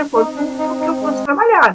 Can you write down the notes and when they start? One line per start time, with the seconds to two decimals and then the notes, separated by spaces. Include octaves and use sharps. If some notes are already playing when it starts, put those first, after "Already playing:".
0.15 C4 D#4
0.36 D4
0.58 D#4
0.80 D#4
1.01 G#3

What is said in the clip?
acordo com, com o que eu fosse trabalhar,